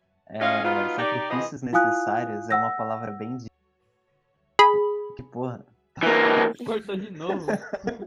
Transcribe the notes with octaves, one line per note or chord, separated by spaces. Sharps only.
G#3 C#4 F4 G#4 D#5 F5
F#3 B3 D#4 F4
D#4 G4 D5
B2 E3 F3 G#3 D#5
E4 F4 F5 G#5 D#6 F#6
F#5 E6 A#6
G#4 B5
E3 A#3